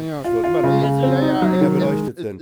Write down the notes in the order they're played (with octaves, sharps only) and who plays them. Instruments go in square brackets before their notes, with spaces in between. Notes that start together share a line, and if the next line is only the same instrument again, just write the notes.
[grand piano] F4
F4
C#3
C#3
C4
D#4
F#3
D#3
G#3